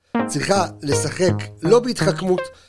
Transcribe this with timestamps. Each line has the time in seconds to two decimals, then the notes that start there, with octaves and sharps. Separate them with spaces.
0.15 A#3
0.19 G#2 C4
0.56 G#2
0.92 G#2 A#4
1.28 G#2
1.65 D#3
2.01 D#3
2.38 C5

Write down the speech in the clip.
צריכה לשחק לא בהתחקמות,